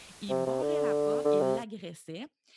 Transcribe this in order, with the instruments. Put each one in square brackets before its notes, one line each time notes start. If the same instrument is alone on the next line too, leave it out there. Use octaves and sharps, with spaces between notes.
[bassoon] C3
C3
D3
D3
C3